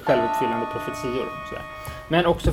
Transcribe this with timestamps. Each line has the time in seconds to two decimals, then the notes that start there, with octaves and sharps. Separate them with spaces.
0.07 D4 F4 D#5 E5 A5 C#6